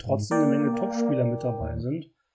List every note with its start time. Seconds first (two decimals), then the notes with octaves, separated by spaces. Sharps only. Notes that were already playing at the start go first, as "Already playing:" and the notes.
0.06 G#2
0.31 A#3 A#4 D5 G5
1.60 D#2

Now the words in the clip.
trotzdem eine Menge Topspieler mit dabei sind